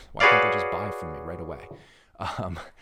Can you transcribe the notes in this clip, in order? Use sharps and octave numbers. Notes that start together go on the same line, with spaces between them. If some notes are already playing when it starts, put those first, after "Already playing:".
F#4 G#4 B4 C#5 D5 F5